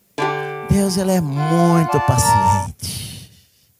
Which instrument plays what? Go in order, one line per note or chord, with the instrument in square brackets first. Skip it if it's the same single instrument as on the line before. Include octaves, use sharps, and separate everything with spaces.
[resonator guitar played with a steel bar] D3 D4 G4
[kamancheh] F4 F#5
[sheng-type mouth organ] D5 A5
[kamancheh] A#4 A#5